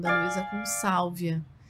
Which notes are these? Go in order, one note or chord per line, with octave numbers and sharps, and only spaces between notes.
D5 F5 G#5